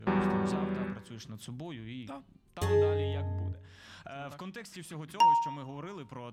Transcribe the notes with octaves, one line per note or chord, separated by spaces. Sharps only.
E2 F#3 G3
F#2 G#4 D#5 A5
A#5